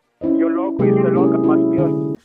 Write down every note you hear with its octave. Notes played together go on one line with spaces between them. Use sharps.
C#4 E4 C5 D#5
C3 F#3 G#3 A#3 G4 G#4
A#3 C#4 E4 G#4 A#4
C#4 E4 F#4
D3 G#4